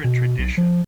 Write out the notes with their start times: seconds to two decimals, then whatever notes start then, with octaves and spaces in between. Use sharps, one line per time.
0.04 B2
0.38 B1
0.57 F3